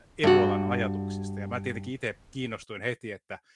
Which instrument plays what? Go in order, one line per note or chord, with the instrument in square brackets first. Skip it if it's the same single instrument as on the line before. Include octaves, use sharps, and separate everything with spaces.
[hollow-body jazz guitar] G2 F#4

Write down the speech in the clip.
Evolan ajatuksista. Ja mä tietenkin itse kiinnostuin heti, että